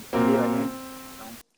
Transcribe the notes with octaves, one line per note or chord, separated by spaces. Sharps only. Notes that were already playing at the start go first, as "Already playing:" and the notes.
A#2 F#3 A#3 C4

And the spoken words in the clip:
Deu, tá né? Tá.